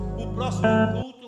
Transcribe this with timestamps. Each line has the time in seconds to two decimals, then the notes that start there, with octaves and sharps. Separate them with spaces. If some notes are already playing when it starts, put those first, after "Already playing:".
Already playing: G#1 G#2 F#3
0.64 A3